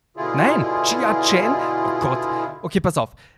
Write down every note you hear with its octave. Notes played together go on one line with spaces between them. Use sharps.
B2 D3 E4 F4 G#4